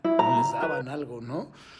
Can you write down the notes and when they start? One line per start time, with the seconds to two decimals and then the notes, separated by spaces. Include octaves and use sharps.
0.04 E4
0.19 A#5
0.62 B4